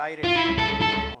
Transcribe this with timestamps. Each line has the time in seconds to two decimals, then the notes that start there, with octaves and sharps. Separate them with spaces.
0.24 F4
0.36 E4
0.58 A4
0.82 A4